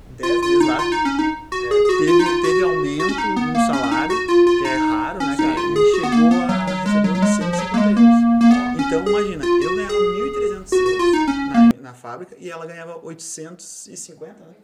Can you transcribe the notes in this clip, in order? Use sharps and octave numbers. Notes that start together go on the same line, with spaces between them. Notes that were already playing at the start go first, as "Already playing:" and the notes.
F4
F4
D#4
F4
D#4
C#4
D#4
F#4
G#4
G#4
F#4
F4
D#4
F4
F#4
F#4
C#4
D#4
B3
A#3
C#4
C#4
D#4
F#4
F4
F4
D#4
C#4
D#4
F4
G#4
F#4
B3
A#3
B3
F#3
F#3
G#3
F#3
F#3
G#3
F3
F3
F#3
A#3
G#3
A#3
A#3
B3
C#4
G#4
F4
F#4
G#4
F#4
F#4
F4
D#4
C#4
A#3